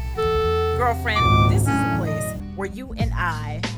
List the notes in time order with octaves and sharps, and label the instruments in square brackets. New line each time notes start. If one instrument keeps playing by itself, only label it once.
[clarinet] A4
[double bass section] C3
[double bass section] G#1 C#2 A#2 [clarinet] D6
[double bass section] F#2 A2 D3 [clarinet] C#4
[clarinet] D#5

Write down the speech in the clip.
Girlfriend, this is a place where you and I